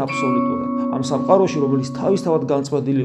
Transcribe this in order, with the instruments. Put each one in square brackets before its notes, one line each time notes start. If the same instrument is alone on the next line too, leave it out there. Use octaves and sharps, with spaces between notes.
[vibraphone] B3 C#4 E4 C#5 B5 C#6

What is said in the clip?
აბსოლუტურად. ამ სამყაროში რომელიც თავისთავად განწმენდილი